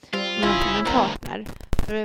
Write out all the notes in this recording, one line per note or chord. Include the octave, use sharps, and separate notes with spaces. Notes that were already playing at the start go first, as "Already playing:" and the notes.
G3 C4 F4
G#1 C#4 E4 F4 G#4
D2 G2 B3 C4 A#4